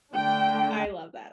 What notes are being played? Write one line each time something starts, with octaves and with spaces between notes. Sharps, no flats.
D3 A3 D4 G5